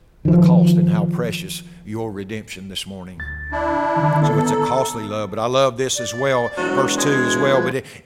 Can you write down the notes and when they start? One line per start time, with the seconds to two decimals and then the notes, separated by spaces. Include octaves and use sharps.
0.25 D#3 F3
3.18 D2 A6
3.52 D4 E4
3.96 D3 D#3
4.22 B3 A4
4.46 A#5
5.96 D5
6.57 E1 F#3
6.98 G#3 G#6
7.51 F3 B4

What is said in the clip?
the cost and how precious your redemption this morning. So it's a costly love, but I love this as well, verse 2 as well. But it,